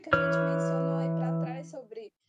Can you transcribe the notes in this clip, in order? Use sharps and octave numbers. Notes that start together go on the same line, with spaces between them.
E3 B4 C#5 F6